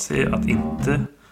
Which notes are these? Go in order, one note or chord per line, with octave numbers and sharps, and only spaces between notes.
D2 F#3
D#2 A#3
C3 G#3